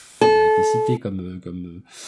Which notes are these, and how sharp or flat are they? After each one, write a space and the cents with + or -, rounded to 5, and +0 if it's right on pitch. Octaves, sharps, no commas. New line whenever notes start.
A4 -25